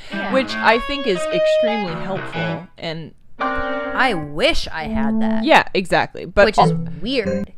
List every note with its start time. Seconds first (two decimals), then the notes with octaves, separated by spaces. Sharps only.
0.13 G3
0.31 G#2
0.50 A2
0.68 C#5
1.15 D#4
1.32 D#5
1.68 G#4
1.87 D2
2.16 C2
2.34 E3
3.41 C4 C#4 A#4 D5 G5 C6 D6 F#6
4.82 A3
6.61 E3 A4
7.25 F#2 G3 C5